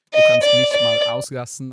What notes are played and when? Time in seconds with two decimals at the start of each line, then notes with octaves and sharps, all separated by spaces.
0.14 D#5
0.43 D5
0.73 D5